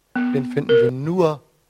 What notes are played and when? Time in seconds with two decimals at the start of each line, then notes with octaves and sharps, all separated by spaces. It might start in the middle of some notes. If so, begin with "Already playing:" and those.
0.16 B3
0.69 A#4